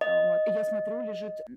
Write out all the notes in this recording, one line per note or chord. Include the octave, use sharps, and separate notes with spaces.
D#5